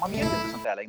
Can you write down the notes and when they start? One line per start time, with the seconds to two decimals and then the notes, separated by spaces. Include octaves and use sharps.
0.06 G3
0.14 A3
0.22 E4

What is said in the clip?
Man vet ju inte sånt där längre.